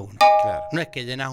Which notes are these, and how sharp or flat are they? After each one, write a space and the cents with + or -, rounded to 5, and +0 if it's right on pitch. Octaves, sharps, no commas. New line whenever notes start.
D#5 +0 G#5 -25 D6 +20